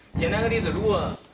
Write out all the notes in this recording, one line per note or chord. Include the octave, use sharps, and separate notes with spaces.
C2 F2 G#2 D3